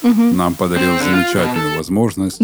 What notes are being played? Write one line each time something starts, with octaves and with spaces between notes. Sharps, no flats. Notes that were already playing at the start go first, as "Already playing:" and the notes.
C4
D3
F4
B2
A4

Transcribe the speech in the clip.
mm-hmm. нам подарил замечательную возможность.